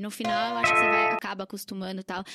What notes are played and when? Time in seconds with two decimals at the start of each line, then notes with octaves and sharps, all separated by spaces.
0.24 F4
0.64 A4 D#5 E5